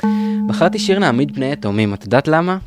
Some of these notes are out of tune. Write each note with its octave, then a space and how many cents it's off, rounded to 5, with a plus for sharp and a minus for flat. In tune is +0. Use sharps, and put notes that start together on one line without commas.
G#3 +10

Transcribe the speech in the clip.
בחרתי שיר נעמיד פני יתומים, את יודעת למה?